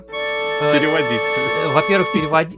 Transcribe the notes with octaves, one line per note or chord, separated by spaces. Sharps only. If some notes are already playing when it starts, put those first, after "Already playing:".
A4 D5 C#6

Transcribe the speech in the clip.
э, Переводить. Э, во-первых, переводить.